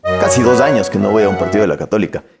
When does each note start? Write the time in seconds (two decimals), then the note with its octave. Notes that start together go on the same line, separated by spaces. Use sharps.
0.05 F#2 D#5
0.24 C#5
0.43 F#3 B4
0.62 C#5
0.81 F#2
1.00 E5
1.19 F#2 F#5
1.38 E5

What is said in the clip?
casi dos años que no voy a un partido de la Católica.